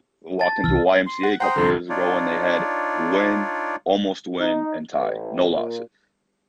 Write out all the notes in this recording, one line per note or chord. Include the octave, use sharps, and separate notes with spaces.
A5 A6
C2 E3 E6 F6
C6
F#5
C5 F#5 G5 A#5 C6 D#6
C2 F2 D3 A4
D4 D#4 F4 C#5 D5
D#4
A1
A#2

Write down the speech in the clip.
walked into a YMCA a couple years ago, and they had win, almost win, and tie, no losses,